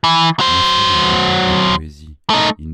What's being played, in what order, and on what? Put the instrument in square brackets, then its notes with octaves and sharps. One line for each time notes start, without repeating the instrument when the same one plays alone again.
[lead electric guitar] E3
F#3 C5
A3 D#4